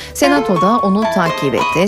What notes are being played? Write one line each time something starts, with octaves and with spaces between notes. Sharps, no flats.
F4 C5 C6
A4
C#6
E4 A5
C5 D#5
D#5 B5 C#6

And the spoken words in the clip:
Senato da onu takip etti.